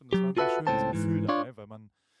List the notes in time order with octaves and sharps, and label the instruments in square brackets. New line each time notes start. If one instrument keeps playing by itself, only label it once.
[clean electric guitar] F#3 G4
F4 F#4 A4 B4 E5 F#5
C#2 A2 F#3 C4 C5 A5
G#2 E3
D4 F4 C#5